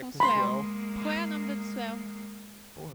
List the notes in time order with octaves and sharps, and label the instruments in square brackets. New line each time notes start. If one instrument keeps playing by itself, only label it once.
[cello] G#3 A#3 [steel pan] B5 C6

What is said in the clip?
é com com Suel. Suel. Qual é o nome da do Suel? Porra,